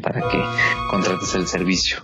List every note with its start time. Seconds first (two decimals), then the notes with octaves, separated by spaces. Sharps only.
0.20 A#2 B4 F5 C#6 D#6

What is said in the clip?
para que contrates el servicio.